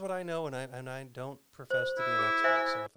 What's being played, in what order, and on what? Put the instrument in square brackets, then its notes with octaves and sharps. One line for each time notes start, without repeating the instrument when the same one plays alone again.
[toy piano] C5
[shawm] E4
[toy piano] G#4
C5 E5 G#5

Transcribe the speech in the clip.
what I know, and I and I don't profess to be an expert. So if